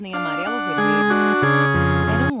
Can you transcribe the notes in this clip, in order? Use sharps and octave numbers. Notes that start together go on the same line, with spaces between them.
D4 F5
D4 F#5
G#3 G#4
D4 F#4
C#3 G#4
F2
C#3